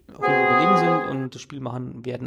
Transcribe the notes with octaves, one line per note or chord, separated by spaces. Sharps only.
B3 C4 F#4 G#4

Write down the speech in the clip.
auf jeden Fall überlegen sind und das Spiel machen werden.